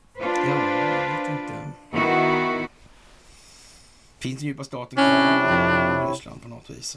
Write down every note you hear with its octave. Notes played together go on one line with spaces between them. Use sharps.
D4 F4 B4 C5
D#3 B3 E4 F#4
C3 C#4 D4 E4 C#5
F2